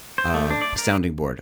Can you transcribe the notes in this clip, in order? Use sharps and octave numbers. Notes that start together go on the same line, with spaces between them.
C5
A3
D4
D5
A#4